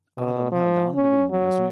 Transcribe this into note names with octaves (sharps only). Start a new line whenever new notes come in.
B2
F3
C#4
F#3